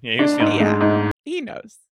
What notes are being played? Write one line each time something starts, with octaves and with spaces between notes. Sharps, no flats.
D4
G#2
G#3
G#2